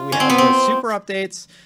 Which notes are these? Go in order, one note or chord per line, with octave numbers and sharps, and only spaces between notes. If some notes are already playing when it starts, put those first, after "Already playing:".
Already playing: F4
C#4
C4
B3
C4